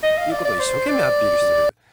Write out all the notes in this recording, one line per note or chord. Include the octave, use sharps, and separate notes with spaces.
D#5
F5
D5
D5
C5
D5